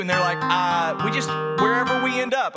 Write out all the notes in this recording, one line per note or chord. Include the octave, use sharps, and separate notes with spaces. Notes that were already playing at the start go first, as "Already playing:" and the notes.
D#3 A5
C4
G3
D#3
D#3
C4
G3 G5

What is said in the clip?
And they're like, uh, we just, wherever we end up.